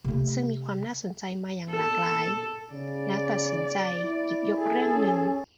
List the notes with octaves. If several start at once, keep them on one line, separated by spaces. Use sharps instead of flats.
C3 A3
A4
C#3 D5
E4
G#4 A4
C#4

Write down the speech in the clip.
ซึ่งมีความน่าสนใจมาอย่างหลากหลายแล้วตัดสินใจหยิบยกเรื่องหนึ่ง